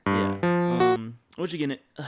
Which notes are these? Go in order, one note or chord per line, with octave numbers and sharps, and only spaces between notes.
G2
F3
F#4